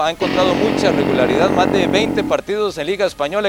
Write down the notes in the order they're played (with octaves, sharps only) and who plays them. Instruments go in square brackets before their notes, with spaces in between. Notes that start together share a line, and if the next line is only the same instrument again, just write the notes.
[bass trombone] F#1 [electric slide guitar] C#4 D#4 F#4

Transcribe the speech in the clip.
Ha encontrado mucha regularidad, más de 20 partidos en Liga Española.